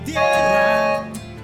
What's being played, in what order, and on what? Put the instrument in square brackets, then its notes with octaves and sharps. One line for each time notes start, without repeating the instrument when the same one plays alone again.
[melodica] C#5 D#5 G#5